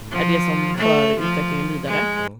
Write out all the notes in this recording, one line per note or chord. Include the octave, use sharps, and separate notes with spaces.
F3
A3
F3
G#3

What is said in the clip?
är det som för utvecklingen vidare. Ja.